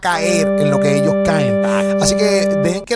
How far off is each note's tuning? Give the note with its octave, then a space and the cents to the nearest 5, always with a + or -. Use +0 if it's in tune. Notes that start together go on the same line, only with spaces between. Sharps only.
G3 +15 D5 +0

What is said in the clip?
caer en lo que ellos caen. Así que dejen que